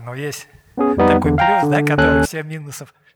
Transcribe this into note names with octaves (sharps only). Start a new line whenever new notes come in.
B3 C#4 G#4
F2 G3 B3 D#4
E2 D3
F5 G5 A#5
D3
D#2 C#4 A4 G#5 F#6